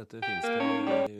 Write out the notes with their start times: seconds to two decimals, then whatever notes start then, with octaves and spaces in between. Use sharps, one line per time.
0.22 G5
0.43 A#3
0.60 C#4 D#4 C#5
0.87 G3 C#5 G5